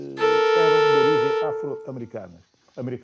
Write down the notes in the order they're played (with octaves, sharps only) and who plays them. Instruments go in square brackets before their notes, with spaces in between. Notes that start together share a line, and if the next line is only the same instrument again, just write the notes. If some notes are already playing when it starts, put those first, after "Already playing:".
[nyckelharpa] A4 A#4